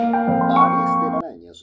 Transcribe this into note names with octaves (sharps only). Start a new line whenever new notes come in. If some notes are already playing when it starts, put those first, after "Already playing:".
Already playing: A#3 F5
G5
F2
C6
C#6